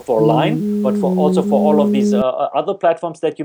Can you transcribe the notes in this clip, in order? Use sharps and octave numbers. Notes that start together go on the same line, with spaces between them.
D#3
G#3
F#3
G#3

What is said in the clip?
for line but for also for all of these uh, uh, other platforms that you